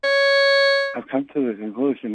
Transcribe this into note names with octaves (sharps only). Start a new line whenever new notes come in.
C#5